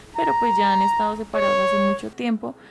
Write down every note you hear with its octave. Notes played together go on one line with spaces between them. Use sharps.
A#5
C#5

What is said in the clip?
pero pues ya han estado separados hace mucho tiempo,